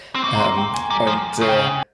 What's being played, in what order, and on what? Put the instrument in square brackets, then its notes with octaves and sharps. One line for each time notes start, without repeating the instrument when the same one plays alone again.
[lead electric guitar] C4
[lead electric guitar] A#3 [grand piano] C#6
[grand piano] A#5
C6
G5
G#5
[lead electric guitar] G3 [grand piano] A#5
[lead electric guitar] F3
C#3
[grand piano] G5
G#5